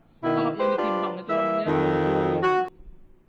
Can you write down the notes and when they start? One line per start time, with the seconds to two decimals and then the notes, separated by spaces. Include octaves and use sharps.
0.23 B2 D#3 E4
0.60 G4 B4 C5
0.78 D4 F4 G4 B4 D5
1.29 E3 A#3 E5
1.66 F2 D#3
2.43 F#4